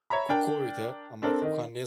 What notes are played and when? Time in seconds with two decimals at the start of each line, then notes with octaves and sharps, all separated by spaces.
0.10 C#5 E5 A#5 B5
0.29 D4 A#4 G5
1.22 C4 D4 A4 A#4
1.42 D#3 D#4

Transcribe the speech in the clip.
куковите, ама кога не